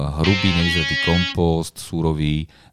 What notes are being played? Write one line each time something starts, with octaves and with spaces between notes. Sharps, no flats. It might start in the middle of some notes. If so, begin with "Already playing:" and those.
C3 C4
C#4